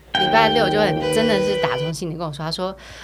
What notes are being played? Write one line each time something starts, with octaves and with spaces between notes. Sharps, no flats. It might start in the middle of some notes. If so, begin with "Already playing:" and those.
D#2 G5
B4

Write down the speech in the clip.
礼拜六就很真的是打从心里跟我说，他说。